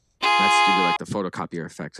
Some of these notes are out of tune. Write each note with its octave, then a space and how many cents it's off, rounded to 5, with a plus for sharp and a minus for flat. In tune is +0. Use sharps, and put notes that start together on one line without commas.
F4 -5 G#4 +0